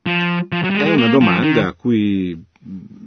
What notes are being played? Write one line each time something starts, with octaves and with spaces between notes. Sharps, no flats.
F3
F3
F#3
G3
G#3
G#3
A#3
F3
D#3